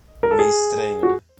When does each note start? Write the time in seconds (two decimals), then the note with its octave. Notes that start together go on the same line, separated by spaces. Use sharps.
0.23 A#4
0.31 A4
0.39 G#4
1.03 F#4